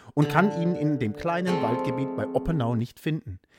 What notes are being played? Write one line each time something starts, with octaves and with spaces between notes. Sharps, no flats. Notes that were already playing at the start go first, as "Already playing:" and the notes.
D3
F3 G#3 A3 C4